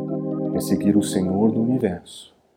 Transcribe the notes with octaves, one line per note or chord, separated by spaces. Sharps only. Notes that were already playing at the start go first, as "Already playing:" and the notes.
Already playing: D#3 G3 C4
E4
D#4
D#4
E4
D#4
E4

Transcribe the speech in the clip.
é seguir o Senhor do universo,